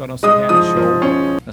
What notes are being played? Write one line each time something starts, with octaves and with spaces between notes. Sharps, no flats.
G#3 D#6
F3 D#6
F3
C#4